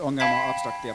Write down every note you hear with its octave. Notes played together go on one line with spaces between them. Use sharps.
F5 G5 A5 B5 G#6 B6